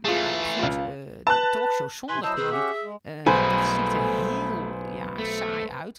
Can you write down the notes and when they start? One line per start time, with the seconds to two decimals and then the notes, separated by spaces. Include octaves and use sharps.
0.05 E3 A3 F4 G#4
0.59 C#2 F4
1.27 B4 A5 F#6
2.09 A2 C3 E3 B4 G#5 C6
2.23 F#3 E4 C5 D#5 A5 E6
2.36 D#3 G#4 B4
2.51 C#4 G4 E5 F#5
2.83 G#3
3.26 B1 A3 G#4 B4 C5 G#5
5.19 A3